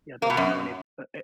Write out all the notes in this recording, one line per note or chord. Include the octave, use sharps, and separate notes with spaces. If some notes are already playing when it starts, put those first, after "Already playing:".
A#3
B2
F#2